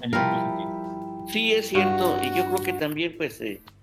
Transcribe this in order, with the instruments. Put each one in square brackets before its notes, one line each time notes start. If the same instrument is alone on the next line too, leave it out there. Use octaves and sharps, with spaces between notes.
[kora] F3 A#4 [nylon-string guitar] G3 E4
[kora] G2 [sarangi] F#4